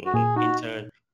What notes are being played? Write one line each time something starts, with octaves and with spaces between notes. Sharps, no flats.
F#4
A#2 G#4
D#4 F#4